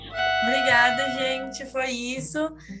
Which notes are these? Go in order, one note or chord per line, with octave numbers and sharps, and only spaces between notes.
E5 F#5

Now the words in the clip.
Obrigada, gente. Foi isso.